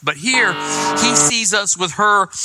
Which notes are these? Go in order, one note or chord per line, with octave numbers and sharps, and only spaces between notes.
D3 A#5